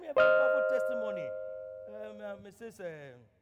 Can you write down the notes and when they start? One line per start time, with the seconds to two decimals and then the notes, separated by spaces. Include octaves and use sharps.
0.17 C5 D#5 F6